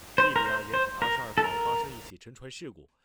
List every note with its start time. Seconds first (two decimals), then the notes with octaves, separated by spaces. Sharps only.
0.18 C5
0.36 A#4
0.46 C5
0.74 C5
1.02 A#4
1.38 A4
1.44 A#4